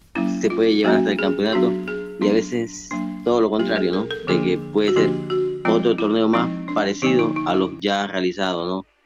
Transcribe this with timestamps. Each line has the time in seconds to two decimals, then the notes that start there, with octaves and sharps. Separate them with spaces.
0.15 F#3 A#3 C#4 E4
0.50 F4
0.84 F#3 A#3 C#4 F#4
1.19 G#4
1.53 F#3 B3 D4 F#4
1.88 G#4
2.21 F#3 B3 D4
2.91 F#3 A#3 D4
3.59 F#3 A#3 D4 G4
3.76 G#4
3.93 A#4
4.11 A4
4.27 D3 F3 A#3 D4 G#4
4.88 F#4
4.96 D3 F3 A#3 D4 G4
5.30 F#4
5.65 F3 G#3 C4 F4
5.98 E4
6.33 F3 G#3 C4 D#4
6.68 D4
7.02 D3 F3 A#3 D#4
7.19 D#4
7.36 D#4
7.54 E4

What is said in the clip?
se puede llevar hasta el campeonato y a veces todo lo contrario, ¿no? De que puede ser otro torneo más parecido a los ya realizados, ¿no?